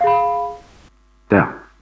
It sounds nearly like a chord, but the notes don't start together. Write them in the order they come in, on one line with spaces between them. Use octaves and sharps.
F5 G#4 B5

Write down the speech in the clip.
Der.